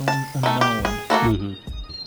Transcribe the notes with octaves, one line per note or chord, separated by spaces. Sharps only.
A5
D#3 A3
G4
G#4
A3 A#3 F#4 A4